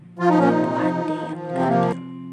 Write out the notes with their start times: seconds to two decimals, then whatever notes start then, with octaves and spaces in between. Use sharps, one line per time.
0.19 F3 F4
0.29 D#4
0.37 A#2 C#4
0.49 D#4
0.56 C3
0.75 F3
0.94 F3
1.12 F3
1.30 F3
1.49 C3
1.56 C4
1.68 F3 A#3